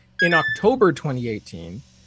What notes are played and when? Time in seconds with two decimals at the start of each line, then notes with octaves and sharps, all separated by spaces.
0.19 G#6
0.25 D#7
0.31 A6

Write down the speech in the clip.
In October 2018,